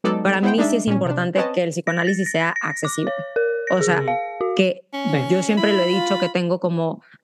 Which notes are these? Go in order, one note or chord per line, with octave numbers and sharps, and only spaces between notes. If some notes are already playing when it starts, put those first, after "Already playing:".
F#3 G#3 B3 D#4 A4 D5
B3 E4 C5 F#5 G5
G#3 D4 D#4 D5 E5
A#2 C#4
C3 D4
C4 C#4 B4 C#5 D#5 A5
A#6
A6
A#6
A#6
D6
C#5
A#4
A#6
G#4
F5
F#4
C#4
E4 B5
F4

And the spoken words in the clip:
para mí sí es importante que el psicoanálisis sea accesible. O sea, que yo siempre lo he dicho que tengo como,